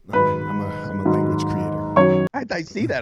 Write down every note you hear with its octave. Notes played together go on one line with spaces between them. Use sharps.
G#2 D#3 F#3 B4 B5
G#2 D#3 F#3
F#2 D#3 F#3 C#5 C#6